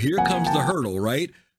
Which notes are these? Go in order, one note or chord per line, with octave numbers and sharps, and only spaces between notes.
C3 F3 A#3 F#5 G#5
G5 A5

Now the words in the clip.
here comes the hurdle, right?